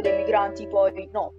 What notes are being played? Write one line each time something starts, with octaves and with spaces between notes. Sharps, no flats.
E4 C#5 D5 E5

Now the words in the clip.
dei migranti, poi no,